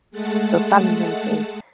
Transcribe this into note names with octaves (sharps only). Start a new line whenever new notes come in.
G#3 A3 F#5 A5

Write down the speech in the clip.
totalmente